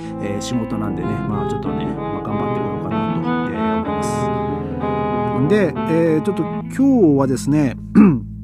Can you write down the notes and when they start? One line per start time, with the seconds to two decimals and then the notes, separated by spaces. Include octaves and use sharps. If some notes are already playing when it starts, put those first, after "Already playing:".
Already playing: E3
0.08 C4
0.71 E3
0.87 D3
1.02 C3 F4
1.13 C3
1.23 C3
1.33 C3 G#4
1.50 C3
1.65 D3 A3
1.76 E3
1.87 D3
1.97 E3 G#3
2.13 D3
2.29 C3 G#3
2.39 B2
2.50 C3
2.60 D3
2.76 E3
2.91 F3 A3
3.08 E3
3.24 B3
3.56 A3
3.86 D3 G#3
4.02 B2
4.18 C3
4.50 D3
4.60 C4
4.71 B3
4.81 C3 G#3
4.97 C3
5.12 B2
5.23 C3
5.34 D3
5.44 B3
5.60 C3
5.75 B2 A3
6.07 G#3